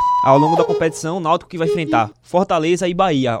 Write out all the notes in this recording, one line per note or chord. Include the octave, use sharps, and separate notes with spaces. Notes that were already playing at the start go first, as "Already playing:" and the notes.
Already playing: B5
A#5
G#5
A#4
G#4
G#4
D#4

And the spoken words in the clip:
ao longo da competição. O Náutico que vai enfrentar Fortaleza e Bahia.